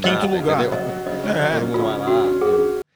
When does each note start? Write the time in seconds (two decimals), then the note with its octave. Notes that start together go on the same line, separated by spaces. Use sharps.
0.04 F#4 D#5
0.22 F#4
0.39 C#3
0.55 F#3
0.72 F#4 D#5
0.89 F#3
1.06 C#3 D#5
1.24 C#4
1.39 F#3 D#5
1.56 C#4
1.74 C#3 F4
1.91 C#4
2.07 C#4 F#4
2.24 C#4
2.41 F#4 G#4
2.58 C#4